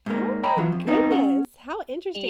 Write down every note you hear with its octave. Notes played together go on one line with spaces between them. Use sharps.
G#2 A#3
D#5 G5 A#5 B5
E3 F#3 F4
F2
B3 C4 D#4
C#4 F#5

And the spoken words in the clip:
Oh my goodness, how interesting!